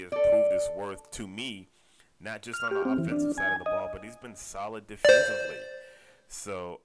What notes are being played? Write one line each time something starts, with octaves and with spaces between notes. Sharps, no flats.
A4 D5
F6
G4
C4
E3
D4
G#5
D#5
C5 D5